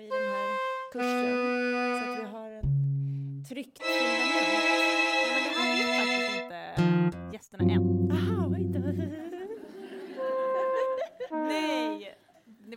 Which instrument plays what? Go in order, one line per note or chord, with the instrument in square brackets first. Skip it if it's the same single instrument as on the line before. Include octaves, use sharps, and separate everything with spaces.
[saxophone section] C5
B3
[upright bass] C#3
[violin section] D#4 E4 C5 G#5 E6 B6
B3 E5 E6 A6 C7
[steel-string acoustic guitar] D#3 F3
F2
[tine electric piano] G2 F3 F#3 C4 F4 F#4
[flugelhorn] C5
D#4